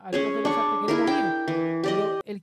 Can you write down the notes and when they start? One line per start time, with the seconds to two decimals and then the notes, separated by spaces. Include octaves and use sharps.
0.13 C#4 G#4 C#5
0.45 D4 C#6
0.88 E4 G#4 A#4
1.07 G5 D6
1.48 E3
1.84 G4 D5 D#5